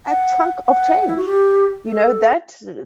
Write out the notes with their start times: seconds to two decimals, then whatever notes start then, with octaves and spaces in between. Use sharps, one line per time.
0.06 F#5
0.65 F#5
1.08 E4
1.17 F#4
1.25 G4
1.85 A4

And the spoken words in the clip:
a chunk of change. You know, that,